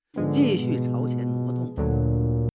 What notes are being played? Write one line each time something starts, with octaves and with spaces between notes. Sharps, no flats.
G#2 D3 F3 G#3 B3
B2
D2 A#2 D3 F#3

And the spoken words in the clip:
继续朝前挪动着。